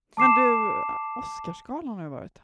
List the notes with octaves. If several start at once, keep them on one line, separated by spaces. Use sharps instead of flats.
A5 D6 C7 E7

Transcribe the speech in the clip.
Men du, Oscarsgalan har ju varit.